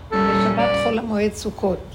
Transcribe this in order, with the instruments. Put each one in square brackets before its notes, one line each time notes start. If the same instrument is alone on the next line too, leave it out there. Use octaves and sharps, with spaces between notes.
[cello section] A#2 G3 C#4 [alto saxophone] A4
[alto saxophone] D5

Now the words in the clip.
בשבת חול המועד סוכות,